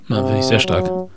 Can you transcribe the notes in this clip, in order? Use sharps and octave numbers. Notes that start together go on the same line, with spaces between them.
C3
F#3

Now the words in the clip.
Ja, finde ich sehr stark.